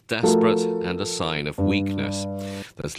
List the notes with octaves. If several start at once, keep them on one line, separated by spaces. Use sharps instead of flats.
F3 A3 F#4 A4 A#4
G2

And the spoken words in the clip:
desperate and a sign of weakness. There's